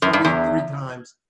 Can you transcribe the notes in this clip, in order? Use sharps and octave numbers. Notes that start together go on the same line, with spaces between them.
F#2
G2
E2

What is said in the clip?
for weed three times